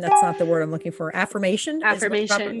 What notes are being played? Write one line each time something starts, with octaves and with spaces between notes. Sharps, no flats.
G4 G#5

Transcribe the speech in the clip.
That's not the word I'm looking for. Affirmation. Affirmation.